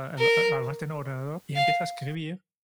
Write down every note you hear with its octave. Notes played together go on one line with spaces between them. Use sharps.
A#4
F5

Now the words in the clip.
al, al ordenador y empieza a escribir